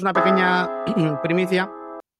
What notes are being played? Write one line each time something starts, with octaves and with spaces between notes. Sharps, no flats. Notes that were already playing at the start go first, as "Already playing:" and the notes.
C4 D4 E4 G#4